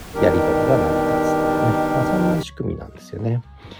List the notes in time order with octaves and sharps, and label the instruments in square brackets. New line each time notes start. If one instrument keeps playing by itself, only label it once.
[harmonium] B2 D#3 G3 D4 G4 A#4